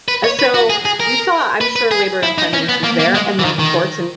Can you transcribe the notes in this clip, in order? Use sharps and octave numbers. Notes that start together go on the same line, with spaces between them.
B4
C#5
B4
F#4
G#4
G#4
A#4
B4
B4
G#4
E4
D#4
C#4
B3
A#3
A#3
G#3
E3
D#3
D#3